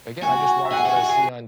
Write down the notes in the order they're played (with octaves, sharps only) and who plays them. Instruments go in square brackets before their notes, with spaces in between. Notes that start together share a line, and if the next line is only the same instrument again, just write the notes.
[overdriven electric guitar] F#4 [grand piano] G#5
[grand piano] F#5
G#5
E5
[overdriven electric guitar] G#4 [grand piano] F#5
[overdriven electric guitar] F#4
[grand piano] G#5
[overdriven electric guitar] F#4
[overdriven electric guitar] G#4 [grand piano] G#5